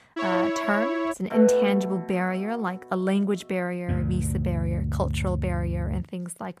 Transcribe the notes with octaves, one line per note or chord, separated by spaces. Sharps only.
E4 C#5
B2 A3
D2 G2 A#2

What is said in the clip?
Uh, term. It's an intangible barrier like a language barrier, visa barrier, cultural barrier, and things like